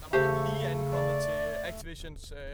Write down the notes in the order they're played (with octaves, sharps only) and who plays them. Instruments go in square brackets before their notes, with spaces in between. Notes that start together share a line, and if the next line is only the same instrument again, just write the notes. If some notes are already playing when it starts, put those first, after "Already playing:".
[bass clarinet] C#3 [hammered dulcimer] A3 A4 [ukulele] G4 C5 F5
[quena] D5